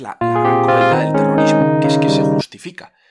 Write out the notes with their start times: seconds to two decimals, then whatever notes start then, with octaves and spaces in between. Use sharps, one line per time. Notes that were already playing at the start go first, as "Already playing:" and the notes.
0.21 A#2 F4
0.36 G#4
0.44 C4 G4
0.68 C4 F4
0.81 F4
0.92 D#3 D#4
1.14 G#3 C#4
1.37 D#3 D#4
1.61 C#3
1.84 C#3
2.08 G3